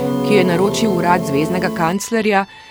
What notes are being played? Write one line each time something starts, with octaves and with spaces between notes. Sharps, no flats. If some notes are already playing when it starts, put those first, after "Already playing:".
Already playing: C#3 F#3 B3
E2 C3 F3 A3
F2 C#3 E3 A3